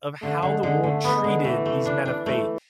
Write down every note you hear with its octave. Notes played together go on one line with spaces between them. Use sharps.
D3 A3
D3
G#3
D3
D3 A3
B3
G#3
D3
E3 A3
A3
D4
E3 D4
A3